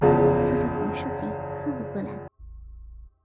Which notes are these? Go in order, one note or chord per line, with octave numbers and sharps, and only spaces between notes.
F#1 E2 C#3 F3